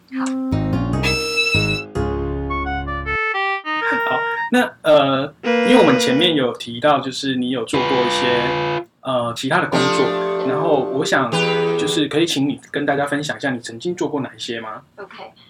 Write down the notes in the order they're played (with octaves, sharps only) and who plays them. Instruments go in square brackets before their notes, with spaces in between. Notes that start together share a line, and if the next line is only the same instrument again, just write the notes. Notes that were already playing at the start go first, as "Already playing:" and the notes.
[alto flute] C4
[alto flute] A#4 [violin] E6
[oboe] C#6
F#5
D5
A4
G4
D#4
A#4
A#5
[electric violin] A#3 B4
[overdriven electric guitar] F4 B4
[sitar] F3 A3 D4 [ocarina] G4
[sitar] E2 G4 B4 [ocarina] G#4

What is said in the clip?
好，好，那呃，因为我们前面有提到，就是你有做过一些呃其他的工作，然后我想 就是可以请你跟大家分享一下，你曾经做过哪一些吗？OK，